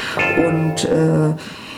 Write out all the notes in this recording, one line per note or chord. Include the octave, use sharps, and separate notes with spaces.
G1 F2 F4 A4